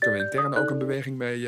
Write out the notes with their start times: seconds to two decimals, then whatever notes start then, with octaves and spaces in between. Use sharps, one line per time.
0.02 G4 D5 A6
0.20 G6
0.38 D#6
0.56 D#4 A4 D5 F#6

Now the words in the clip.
Dan kunnen we intern ook een beweging mee.